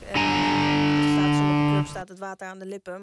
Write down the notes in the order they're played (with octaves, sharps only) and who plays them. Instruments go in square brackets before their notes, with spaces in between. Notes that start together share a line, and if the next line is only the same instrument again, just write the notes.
[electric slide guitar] D3 D4 G#5 A#5